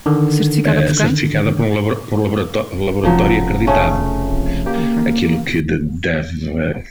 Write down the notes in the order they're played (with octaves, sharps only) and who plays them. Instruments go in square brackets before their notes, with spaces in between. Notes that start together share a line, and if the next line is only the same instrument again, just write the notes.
[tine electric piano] D3 D#3
[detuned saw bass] F1 [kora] C#3 F3 F#3
[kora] C#3 A3 C#4
[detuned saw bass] A#3 [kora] G4